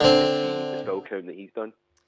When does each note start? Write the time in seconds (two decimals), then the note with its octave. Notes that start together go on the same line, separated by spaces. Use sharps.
0.01 D3 C4